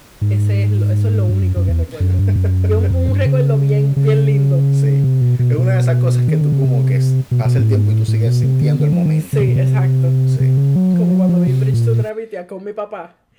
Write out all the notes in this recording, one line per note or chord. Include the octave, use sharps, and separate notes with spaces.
G#2
G2
F#2
F#2
E2
F#2
G2
F#2
F2
G2
C#3
C#3
C3
B2
B2
B2
D#3
D3
C#3
C3
B2
B2
A2
G#2
A2
A2
B2
C3
D3
D3
F3
D#3
C#3
C3
B2
C3
C3
C#3
F#3
F3
F#3
F3
C3
A#2